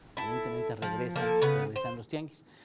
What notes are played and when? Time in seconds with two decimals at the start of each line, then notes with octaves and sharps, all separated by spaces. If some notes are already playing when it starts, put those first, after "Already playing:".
0.17 E4 A4
0.82 F3
1.16 F3 A#3 A4
1.42 C#3 B3 B4
1.76 C5